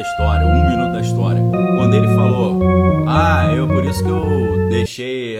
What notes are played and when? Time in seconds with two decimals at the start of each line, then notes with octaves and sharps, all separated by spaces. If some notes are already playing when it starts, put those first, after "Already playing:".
Already playing: F5
0.18 D#2
0.44 F3
0.72 F3
0.99 A#2
1.26 F3
1.53 F#3 D#5
1.79 A2
2.07 F#3
2.35 F#3
2.61 F2 C#5
2.89 D#3
3.15 F2 D#5
3.43 D#3
3.69 F#2 C#5
3.87 A#4
3.96 F#2
4.05 F#4
4.23 F#2 A4
4.51 F#2